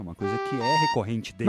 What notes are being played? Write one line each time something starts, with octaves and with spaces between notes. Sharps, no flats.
G4
A#5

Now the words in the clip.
Uma coisa que é recorrente dele.